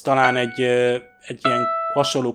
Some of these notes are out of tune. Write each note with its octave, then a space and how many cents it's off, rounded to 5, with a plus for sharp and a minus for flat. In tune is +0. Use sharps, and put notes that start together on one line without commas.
F#5 +5
E5 +5